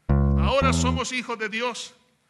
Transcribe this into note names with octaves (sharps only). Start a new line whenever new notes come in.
C#2
E2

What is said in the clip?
ahora somos hijos de Dios